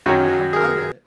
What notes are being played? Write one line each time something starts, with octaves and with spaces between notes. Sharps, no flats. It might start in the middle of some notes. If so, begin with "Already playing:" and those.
F#2 D#3 F#3 C#4 F#4
G#4
A#4